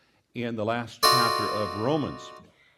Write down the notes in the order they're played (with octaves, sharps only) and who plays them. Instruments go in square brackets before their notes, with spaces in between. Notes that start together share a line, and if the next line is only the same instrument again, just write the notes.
[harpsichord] D#4 F4 F#4 A4 D5